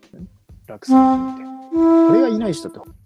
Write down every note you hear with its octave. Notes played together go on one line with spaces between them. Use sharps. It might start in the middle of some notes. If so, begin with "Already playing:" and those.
C4
E4